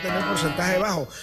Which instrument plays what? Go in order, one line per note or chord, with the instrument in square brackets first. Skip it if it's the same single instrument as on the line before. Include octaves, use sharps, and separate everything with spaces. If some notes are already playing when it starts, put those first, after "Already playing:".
Already playing: [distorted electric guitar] E3
[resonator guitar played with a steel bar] G#2
G2